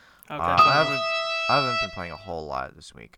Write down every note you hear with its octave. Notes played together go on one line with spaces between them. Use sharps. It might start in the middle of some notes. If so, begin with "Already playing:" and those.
E5 D#6